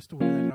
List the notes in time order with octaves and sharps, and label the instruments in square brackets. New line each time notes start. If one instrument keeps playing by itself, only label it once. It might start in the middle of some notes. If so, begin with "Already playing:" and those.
[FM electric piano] F3 A#3 F4 [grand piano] C#4